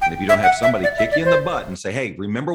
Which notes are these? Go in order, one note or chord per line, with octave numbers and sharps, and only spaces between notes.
G5
E5
F#5
E5
D5
E5
D5
C5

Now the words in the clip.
And if you don't have somebody kick you in the butt and say, hey, remember